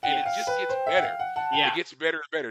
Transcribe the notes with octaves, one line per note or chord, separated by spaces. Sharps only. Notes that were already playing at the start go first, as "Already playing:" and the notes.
F#5 G5
F5
B4
C5
E5
F#5
F5
F#5
F#5 A5
G5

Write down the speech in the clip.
And it just gets better. Yeah. It gets better and better.